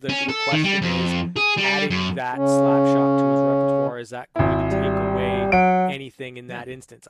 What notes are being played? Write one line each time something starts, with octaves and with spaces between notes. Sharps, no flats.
C#4
A4
D#3
G3
F2
G#4
G3
F#2
C#3 C#4
G#1 E4
G3
F#3 D7